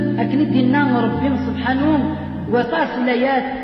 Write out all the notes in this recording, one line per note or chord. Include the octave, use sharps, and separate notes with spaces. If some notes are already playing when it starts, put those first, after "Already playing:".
Already playing: B2 G#3 D4 F4
B2 G#3 D4 F4
F2 D3 G#3
F2 D3 G#3
B2 F#3 D4 G#4